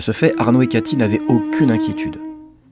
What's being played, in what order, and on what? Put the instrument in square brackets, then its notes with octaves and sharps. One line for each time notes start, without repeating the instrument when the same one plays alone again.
[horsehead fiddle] E4
D#4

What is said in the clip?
ce fait, Arnaud et Cathy n'avaient aucune inquiétude.